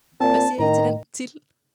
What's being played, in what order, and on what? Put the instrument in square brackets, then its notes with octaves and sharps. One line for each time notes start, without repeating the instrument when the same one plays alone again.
[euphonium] A#2 [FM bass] C4 [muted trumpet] A5
[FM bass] A2 [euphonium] D#3 [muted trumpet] A#5